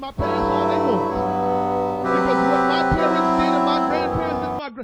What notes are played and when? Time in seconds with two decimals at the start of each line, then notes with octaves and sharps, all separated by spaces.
0.17 G2 F#3 A3 E4
1.09 G2 F#3 B3
2.02 C3 F#3 C4 G4 B4
2.95 F#3 C4 E4
3.87 F#2 E3 B3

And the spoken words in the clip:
my past all they want. Because what my parents did and my grandparents did, my